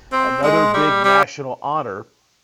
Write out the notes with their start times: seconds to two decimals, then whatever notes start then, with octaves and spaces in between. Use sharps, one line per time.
0.12 C4
0.43 G#3
0.74 G3
1.04 G3